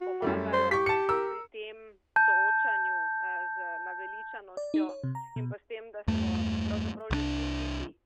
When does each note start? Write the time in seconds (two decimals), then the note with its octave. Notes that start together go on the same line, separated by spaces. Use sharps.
0.01 F#4
0.22 F#2 G3 A3
0.53 C5
0.71 G4 C#6 B6
0.86 A5 C#7
1.09 A#4 E6
2.16 A5 G6
4.57 D5
4.74 D#4
4.89 C#5
5.04 C3
5.15 A#5
5.36 B2
6.08 E2 G2 A3
7.11 C2 E3 D4